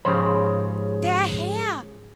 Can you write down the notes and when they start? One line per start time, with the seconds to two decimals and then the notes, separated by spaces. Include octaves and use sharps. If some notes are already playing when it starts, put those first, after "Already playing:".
0.05 G#2 C#3 F3 G#4 C5 C#5 B5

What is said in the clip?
Der Herr